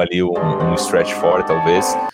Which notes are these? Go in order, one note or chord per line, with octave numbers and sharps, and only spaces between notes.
G2 G#3 D4 D#5
C4 F#4 F#5
G#2
G4 A4 D5 D#5
C#5 A5
D3 B3 C4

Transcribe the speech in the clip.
ali, um, um stretch for, talvez.